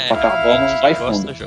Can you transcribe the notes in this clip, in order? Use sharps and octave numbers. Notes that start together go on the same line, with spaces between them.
E4 F5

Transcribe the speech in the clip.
É, plataforma, vai fundo.